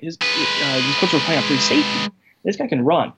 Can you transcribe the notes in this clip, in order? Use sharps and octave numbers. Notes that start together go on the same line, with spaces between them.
G#3 B4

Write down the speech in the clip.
His uh, these coaches were playing at free safety This guy can run.